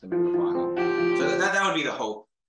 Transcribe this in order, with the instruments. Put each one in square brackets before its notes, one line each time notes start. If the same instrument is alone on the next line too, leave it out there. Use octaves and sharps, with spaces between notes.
[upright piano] F3
F3
C4
[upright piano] F3 [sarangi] G4
[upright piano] F3
C4